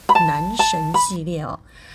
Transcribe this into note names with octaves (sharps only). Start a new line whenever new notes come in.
B5
A5
A5
B5